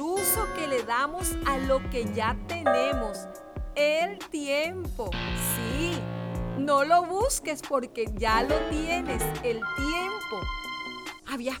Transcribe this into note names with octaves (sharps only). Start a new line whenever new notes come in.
F#1 E2 F4 F#4 C5 C#5
E4
F#3
G#2
C#5 D5 E5 G5 D6 D#6
A#2 F3
G3 G#3 C#4
D#4 E4 G#4 A4 B4 C#5
E2
C4
F2 B2 F#3
D#3 A4 A#4 F#5
C6 F6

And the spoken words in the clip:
uso que le damos a lo que ya tenemos. El tiempo. Sí, no lo busques porque ya lo tienes, el tiempo. ¿Habías